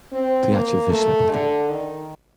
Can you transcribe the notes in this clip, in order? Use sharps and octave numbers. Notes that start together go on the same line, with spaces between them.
C4
A#3
A3
D3
D#3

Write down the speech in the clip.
to ja Cię wyślę potem.